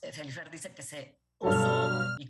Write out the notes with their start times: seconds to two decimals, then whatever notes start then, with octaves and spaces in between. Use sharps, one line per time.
1.43 G2 B2 F#3 A4 F6